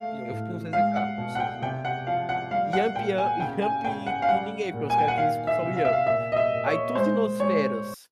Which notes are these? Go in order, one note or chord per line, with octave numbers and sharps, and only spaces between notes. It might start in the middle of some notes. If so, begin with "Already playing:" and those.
Already playing: A3 F5
A2
G#3 F5
F#5
B2
F#5
G5
C3 G5
F#5
F3 F5
F#5
G3 F5
F#5
A#2 G5
G#5
C#3 G5
G#5
C#3 G5
F#5
F5
G3 F#5
A#2
G#5
G5
F#5
D#3 F5
E5
C3
F5
E5
F5
A#2 E5
D#5
E5
A#2
C#5
G#3 C5
G#3 C#5